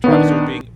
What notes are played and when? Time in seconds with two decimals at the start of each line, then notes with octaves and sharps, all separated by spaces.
0.04 B3
0.08 D#3
0.12 D4